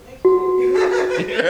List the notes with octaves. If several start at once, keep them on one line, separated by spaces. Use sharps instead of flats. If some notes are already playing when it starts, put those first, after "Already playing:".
F#4